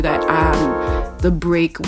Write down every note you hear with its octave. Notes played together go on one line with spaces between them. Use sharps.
C4 D#4 F4 A4 A#4 C#5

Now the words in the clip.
that um, the break